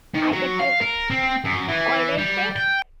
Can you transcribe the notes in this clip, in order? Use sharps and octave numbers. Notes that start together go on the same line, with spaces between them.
D#3
F#3
F5
A#4
C4
F#2
E3
G3
G5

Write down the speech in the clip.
hay que ser coherente,